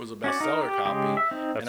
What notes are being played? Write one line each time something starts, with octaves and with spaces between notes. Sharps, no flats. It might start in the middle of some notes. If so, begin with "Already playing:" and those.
C#4 F#4 D5
D#4 A#4
G4
C#3 G#3 G4
E5
C4 D#4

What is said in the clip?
was a bestseller copy, That's